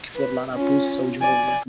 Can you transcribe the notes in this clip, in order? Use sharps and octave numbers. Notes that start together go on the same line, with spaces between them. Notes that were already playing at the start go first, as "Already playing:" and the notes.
B4
C#4 F4
D5 G#5